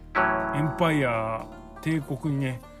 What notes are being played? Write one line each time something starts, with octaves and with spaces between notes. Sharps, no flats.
A2 E3 F#3 C#4 E4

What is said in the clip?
エンパイア帝国にね